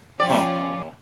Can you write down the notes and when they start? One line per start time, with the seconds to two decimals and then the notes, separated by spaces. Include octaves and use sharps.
0.20 F3 C#4 F4 D5 G5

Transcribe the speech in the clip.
Oh, I don't know.